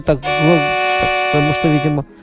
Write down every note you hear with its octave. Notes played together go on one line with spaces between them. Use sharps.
F#4 D5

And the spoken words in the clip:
так, так потому что, видимо,